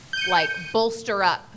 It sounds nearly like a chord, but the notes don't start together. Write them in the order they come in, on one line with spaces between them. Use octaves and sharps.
G6 D#7 C#7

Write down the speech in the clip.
like bolster up